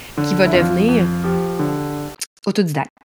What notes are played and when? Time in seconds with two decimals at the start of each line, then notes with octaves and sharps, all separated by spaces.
0.18 D3
0.46 E4
0.53 F2 F4
0.88 F2
1.24 F3 G4
1.59 D3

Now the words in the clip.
qui va devenir autodidacte